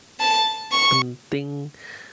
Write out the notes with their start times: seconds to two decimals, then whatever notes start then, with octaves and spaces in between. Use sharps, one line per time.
0.20 A5
0.72 C#6